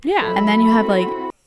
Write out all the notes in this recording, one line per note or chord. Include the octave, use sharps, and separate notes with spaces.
F#3 A4 E5 B5
C4 E4 F#4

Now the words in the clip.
Yeah. And then you have like